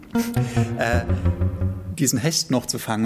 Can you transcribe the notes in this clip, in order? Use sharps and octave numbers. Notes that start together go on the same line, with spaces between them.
A#3
B2
A#2
F2
F#2
F2
F#2
F#2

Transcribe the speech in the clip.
äh, diesen Hecht noch zu fangen.